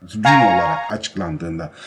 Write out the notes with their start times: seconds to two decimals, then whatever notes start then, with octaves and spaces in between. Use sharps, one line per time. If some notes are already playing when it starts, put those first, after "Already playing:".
0.25 F5 G#5 A#5 C#6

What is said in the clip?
Rün olarak açıklandığında.